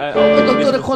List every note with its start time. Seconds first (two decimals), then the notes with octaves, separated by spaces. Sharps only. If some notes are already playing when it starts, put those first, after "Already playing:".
0.14 F3 A3 D4 G4 D5
0.38 G3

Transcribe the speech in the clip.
a- a Ô, Albete não doutora deixa você.